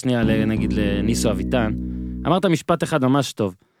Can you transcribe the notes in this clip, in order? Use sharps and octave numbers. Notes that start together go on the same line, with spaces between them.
C#2
B1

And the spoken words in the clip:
שנייה, נגיד, לניסו אביטן. אמרת משפט אחד ממש טוב.